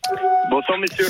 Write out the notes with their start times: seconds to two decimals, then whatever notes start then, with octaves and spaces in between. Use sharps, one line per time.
0.03 F#5
0.10 G4
0.17 F#5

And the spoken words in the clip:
Bonsoir messieurs.